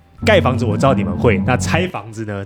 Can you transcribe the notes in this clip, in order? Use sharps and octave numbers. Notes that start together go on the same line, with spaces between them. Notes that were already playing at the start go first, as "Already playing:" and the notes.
F#2 D3 A#3
G#2
F3
F2 D3 F#3
G3
G#3
F#2 C#3 A3
G3
F#2 C#3 F#3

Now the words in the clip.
盖房子我知道你们会，那拆房子呢？